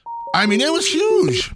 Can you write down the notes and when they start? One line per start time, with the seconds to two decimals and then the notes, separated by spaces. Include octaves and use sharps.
0.06 A#5
0.27 C#5
0.48 G4
0.68 G4
0.90 F#4
1.10 F#4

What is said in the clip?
I mean, it was huge.